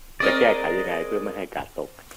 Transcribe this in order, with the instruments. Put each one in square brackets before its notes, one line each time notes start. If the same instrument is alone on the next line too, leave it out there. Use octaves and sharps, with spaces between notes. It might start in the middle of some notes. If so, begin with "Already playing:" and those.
[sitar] G#3 C4 A#4 [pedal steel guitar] D5 D#5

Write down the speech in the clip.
จะแก้ไขยังไงเพื่อไม่ให้กาดตก